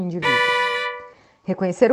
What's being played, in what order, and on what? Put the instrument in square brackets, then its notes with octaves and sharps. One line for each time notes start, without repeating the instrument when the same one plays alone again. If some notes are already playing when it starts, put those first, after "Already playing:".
[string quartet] B4 D5 B5 A6